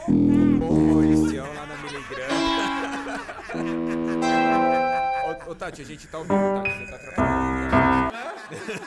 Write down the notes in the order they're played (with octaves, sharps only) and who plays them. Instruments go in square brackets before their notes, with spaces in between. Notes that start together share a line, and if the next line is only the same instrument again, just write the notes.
[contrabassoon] E1
D#2
[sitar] C4 E4 [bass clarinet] C#4
[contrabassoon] E2
[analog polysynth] C5 E5 [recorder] G5
[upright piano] G3
D#7
C2
C2